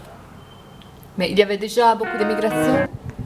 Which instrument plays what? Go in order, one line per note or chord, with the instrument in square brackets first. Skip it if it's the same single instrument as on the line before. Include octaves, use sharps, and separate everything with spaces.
[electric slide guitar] F4 F#4
[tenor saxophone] D#4
[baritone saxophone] D#3 [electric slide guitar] B3 F#4
[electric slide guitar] F#2 B2 C4 [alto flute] C#5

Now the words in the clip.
Mais il y avait déjà beaucoup d'émigration